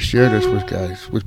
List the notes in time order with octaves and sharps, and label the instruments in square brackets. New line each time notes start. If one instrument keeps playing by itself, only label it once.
[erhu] F#4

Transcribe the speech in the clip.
share this with guys, with